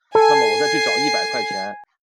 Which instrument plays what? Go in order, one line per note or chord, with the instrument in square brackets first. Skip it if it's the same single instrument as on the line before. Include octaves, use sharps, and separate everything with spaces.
[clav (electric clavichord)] A4 [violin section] G#5 C7